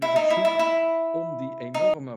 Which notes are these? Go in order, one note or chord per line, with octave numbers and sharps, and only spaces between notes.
E4
D#4
E4
E4
E4
D#4